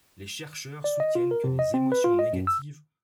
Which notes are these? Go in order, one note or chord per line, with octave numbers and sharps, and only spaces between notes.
D5
D#5
F4
A#4
C3
D#5
C4
B4
F4
D#5
F#2
E6